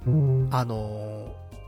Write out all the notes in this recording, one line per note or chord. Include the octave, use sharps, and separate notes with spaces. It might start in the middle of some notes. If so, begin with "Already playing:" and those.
B2
D#3
C#3
C3